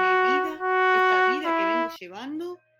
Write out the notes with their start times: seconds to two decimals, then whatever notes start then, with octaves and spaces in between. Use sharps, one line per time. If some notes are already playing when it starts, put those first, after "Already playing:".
Already playing: F#4
0.60 F#4
1.46 E4